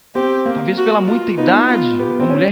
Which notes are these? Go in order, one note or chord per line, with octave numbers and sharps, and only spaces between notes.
C4 G4
A#3
F#4
F4
B3 D#4
F4
B3 G4
B3
C4
C#4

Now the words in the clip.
Talvez pela muita idade, uma mulher